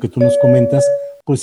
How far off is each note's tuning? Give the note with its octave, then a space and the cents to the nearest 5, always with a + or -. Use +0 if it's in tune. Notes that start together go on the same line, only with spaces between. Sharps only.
C#5 +45